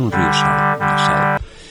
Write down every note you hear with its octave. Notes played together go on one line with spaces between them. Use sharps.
D3 G3
D3 G3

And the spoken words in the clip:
un riu sal, de sal.